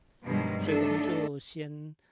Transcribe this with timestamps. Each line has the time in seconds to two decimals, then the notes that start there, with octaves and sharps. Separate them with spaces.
0.23 G2 B2 D#3 F3 F#3 G#3
0.65 F#3 A3 D4 D#4 A4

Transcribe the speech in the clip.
所以我们就先